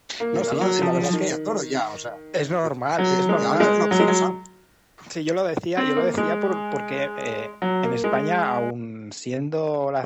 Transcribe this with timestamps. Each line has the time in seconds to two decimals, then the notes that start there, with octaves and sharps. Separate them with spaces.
0.20 A#3
0.41 A#3
0.61 F#3
0.82 F3
1.13 D#3
2.98 F#3
3.29 G#3
3.60 G#3
3.91 F#3
4.00 G#3
4.08 F#3
5.77 C4
5.97 A#3
6.08 A#3
6.18 G#3
7.62 F#3
7.84 A#3
8.04 G#3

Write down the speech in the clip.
No, nada sí, de la verdad es que- ya o sea Es normal, es normal. Sí. Sí, yo lo decía, yo lo decía por, porque eh, en España, aun siendo la